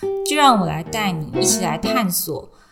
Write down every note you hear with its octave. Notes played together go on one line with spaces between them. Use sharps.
G4
D#2
C3 E4 F#4 C5
A3 A#3
A3 C4 F4 A4 E5